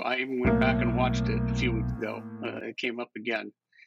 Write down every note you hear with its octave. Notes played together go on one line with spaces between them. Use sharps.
B1 A2 A#3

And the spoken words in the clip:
I even went back and watched it a few weeks ago. Uh, it came up again,